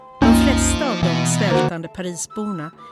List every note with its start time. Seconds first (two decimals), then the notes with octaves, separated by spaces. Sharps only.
0.22 B1 F2 F3 A#3 C#4 D#4
1.03 B2 E3 F#4
1.50 D3 D#3 A#3 F#4 C5